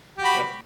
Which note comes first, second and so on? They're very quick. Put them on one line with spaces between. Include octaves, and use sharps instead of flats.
G4 F#4 B5